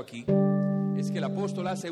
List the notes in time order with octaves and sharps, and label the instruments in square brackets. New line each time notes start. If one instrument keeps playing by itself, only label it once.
[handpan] D3 G3 G4 D5